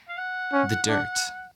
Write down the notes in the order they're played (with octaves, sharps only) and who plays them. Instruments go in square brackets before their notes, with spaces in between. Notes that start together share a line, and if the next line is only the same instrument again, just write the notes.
[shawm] F5
F#5
[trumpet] C#4
D4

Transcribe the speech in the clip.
the dirt.